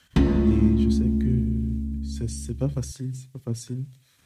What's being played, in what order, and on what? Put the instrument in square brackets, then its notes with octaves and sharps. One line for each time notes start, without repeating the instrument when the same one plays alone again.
[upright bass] C#2 A3